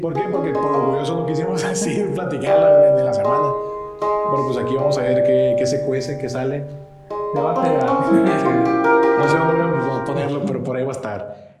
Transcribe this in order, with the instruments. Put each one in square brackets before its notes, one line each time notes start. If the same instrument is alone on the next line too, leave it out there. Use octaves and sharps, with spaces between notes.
[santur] G#4
C#4
G#3
A#3
G3
G#3
G#3
G3
G#3
A#3
C4
A#3
C#4
E4
G4
F4
G4
A#4
G4
A#4